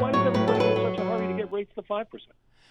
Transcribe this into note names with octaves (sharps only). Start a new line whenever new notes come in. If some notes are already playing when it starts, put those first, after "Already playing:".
Already playing: A2
F#3 C#5
A2 B4
A4
F#3
B4
F#3
F#3
F#2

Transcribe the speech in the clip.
why is everybody in such a hurry to get rates to five percent?